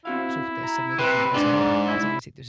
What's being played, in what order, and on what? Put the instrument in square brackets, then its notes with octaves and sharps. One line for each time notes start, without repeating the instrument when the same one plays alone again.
[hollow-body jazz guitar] C4 F#4 F5 [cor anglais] E4
[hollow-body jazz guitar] A#5
[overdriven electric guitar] C3 [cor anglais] B4
[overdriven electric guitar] G#2 [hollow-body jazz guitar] D4 [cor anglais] D5
[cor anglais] E4